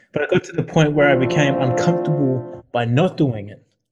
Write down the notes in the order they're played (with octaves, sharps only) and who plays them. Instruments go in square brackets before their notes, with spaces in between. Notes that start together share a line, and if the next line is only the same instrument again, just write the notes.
[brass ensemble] E3 F3 A3 C4 D4 F4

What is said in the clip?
But I got to the point where I became uncomfortable by not doing it.